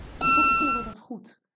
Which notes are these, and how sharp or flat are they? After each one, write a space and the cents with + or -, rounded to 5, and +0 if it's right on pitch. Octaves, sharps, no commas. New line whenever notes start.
E6 +35